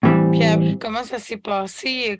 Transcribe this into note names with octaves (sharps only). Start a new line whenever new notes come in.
A2 E3 G3 C4